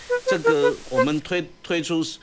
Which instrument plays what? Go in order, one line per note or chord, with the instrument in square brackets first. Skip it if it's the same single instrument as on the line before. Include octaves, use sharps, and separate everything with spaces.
[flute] B4
C5
A#4
B4
C5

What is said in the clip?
这个我们推推出